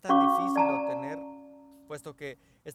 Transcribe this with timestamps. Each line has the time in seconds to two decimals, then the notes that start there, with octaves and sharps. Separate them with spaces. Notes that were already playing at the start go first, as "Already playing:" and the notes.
0.09 C#4 F#4 C#5 F5 C#6 D6
0.56 D5 A5 A#5